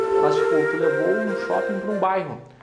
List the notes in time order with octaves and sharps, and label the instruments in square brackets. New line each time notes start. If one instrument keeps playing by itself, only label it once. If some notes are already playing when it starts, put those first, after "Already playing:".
Already playing: [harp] F4 G4 [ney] A4
[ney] A#4
C5
[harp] F4 [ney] A#4
[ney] C5
D5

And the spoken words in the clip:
Tá. Mas, tipo, tu levou um shopping para um bairro.